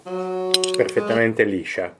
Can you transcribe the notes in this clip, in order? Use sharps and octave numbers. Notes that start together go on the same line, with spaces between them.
F#3
G#3